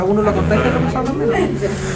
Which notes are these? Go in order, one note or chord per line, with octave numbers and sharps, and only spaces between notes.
E2